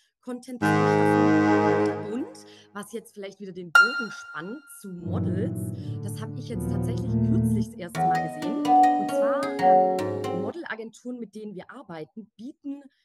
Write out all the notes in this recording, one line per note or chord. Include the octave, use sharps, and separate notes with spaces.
G#2 D#3
F6
G2 A#2 D#3 E3 F#3
A2 D3
D#2 A#2 F3 F#3 B3
D#2 A#2 A3 A#3
E2
D#5
D4
B3
D#5
C#4
G#4
F#3
G#2
C4